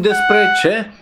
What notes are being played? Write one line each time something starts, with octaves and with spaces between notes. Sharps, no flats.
F#5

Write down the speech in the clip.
despre ce?